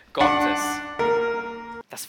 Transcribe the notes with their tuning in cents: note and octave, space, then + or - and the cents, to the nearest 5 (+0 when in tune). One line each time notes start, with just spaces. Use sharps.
D4 +0 F#5 +0 C#6 -45
A#3 -15 A#4 +0